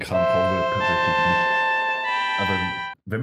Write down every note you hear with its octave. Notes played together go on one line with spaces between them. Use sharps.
C5 E5
A5
G5 B5